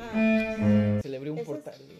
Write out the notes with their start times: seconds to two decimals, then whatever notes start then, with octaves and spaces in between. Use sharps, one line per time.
0.12 A3
0.58 G#2